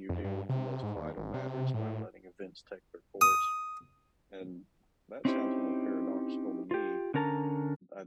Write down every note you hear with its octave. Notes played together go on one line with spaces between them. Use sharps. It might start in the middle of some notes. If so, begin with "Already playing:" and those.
F2
G2
C3
G#2
D#2
G#1
C3
A2
D#6
C4 C#4 D#4 E4 G4 C5
F4 G4
D3 C#4 A#4 A5 A#5